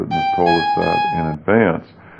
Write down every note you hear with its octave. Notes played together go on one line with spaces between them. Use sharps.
G5
G#5
G#5